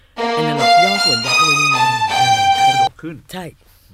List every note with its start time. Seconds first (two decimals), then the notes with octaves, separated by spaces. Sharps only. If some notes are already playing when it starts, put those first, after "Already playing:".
0.17 A#3
0.57 F5
0.97 F6
1.26 D#6
1.74 A5
2.09 G5
2.54 G5